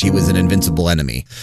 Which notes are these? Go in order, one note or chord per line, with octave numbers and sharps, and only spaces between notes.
C#2 C#3 E3 A#3